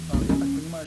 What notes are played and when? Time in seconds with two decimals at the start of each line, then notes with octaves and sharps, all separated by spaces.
0.13 D4
0.21 E4
0.29 C#4